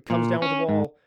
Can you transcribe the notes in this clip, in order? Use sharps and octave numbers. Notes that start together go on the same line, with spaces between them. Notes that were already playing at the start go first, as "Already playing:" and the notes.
A#2
C#4
G#2